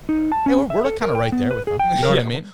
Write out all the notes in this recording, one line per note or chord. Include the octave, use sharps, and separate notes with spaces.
D#4
A5
C#4
E5
A4
A#4
G5
B3
B4
G#4
G5
A#4